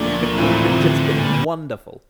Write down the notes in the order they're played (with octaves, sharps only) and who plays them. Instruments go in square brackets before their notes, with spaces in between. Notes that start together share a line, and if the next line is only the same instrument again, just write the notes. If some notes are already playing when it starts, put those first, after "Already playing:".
Already playing: [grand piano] D2 D3 F3 A3 D4 [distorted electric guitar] A#2
[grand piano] A2 E3 A3 C4 F4 [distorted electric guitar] C3
[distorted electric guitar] A#2
C3
D3
[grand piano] A#2 G3